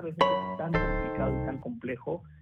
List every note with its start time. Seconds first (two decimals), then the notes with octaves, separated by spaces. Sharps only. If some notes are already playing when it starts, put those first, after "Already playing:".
0.21 F#2 C#5 B5
0.74 D1 D#3 A4 C5
1.17 C2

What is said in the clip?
veces es tan complicado y tan complejo